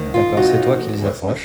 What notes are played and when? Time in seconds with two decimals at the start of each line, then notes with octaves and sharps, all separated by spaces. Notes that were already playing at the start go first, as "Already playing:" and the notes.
Already playing: D#3
0.14 F4
0.37 D#4 F#4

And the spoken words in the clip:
Hein. D'accord, c'est toi qui les approches.